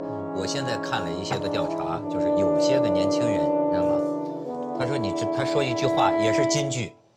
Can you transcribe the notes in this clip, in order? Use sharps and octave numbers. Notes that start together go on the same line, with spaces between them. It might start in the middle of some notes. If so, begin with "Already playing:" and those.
Already playing: G#2 E3 C#4
D4
E4
F#2 C#3 E3 D4
E2 D3 B3
E4
E4